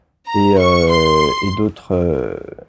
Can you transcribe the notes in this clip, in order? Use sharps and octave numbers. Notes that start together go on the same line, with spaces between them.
A#5
C#6
C6